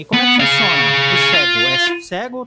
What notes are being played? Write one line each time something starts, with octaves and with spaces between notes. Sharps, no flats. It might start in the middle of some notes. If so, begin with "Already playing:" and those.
B3
G#4 F5
F4